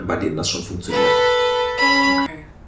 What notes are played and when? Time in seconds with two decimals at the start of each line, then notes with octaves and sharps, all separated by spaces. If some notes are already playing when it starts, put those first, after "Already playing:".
0.89 A4 B4
1.77 C#4 B5